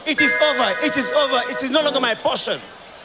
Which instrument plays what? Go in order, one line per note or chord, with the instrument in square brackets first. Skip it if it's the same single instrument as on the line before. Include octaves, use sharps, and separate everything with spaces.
[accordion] B4 D#5 [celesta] G#6 C7
[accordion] D3 F#3 B3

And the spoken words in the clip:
It is over. It is over. It is no longer my portion.